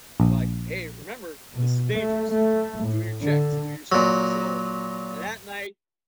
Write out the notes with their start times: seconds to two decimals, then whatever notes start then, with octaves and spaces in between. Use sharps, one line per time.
0.20 A#1
1.55 B2
1.94 A3
2.31 A3
2.86 A2
3.22 D3
3.92 A#2 F#3